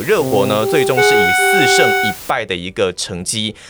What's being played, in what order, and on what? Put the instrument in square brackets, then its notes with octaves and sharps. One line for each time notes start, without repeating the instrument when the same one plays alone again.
[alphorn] C3
G4
[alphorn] G#4 [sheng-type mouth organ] F#5
[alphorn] G4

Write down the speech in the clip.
热火呢，最终是以四胜一败的一个成绩